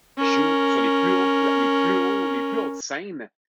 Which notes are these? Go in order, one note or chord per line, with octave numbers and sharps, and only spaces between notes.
C#4 A#4